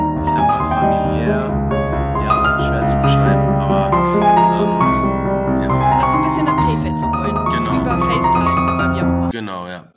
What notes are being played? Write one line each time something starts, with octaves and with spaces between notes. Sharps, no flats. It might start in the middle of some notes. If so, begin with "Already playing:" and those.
Already playing: D#2 D#3 G3 A#5
D#2
A#5
G3 G#5
D#6
D#2 C6
G5
G3 D#5
D#2
G#3
C#2
G#3 C#5
C#2
C#2 C6
D#6
C#2
F6
C#2
C#2
C#3 D#6
G3
G3
G3
F3 C6
G#3
G#5
F3 A#5
G#3
C2 C#6
G3
G3
C2
C3 C6
G#5
C3 A#5
C#6
D#3 C6
D#3
C6
D#2 A#5
D#2
D#2 A#5
D#6
G#3 D#6
D#6
F3 C#6
C2
F3 D#6
C#6
C2 C6
A#5
F2 D#6
C#6
F2 D#6
D#6
F2 F6
F2